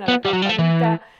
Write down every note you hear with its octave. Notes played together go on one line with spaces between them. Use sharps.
B3
G3
F#3
G3
A3
E3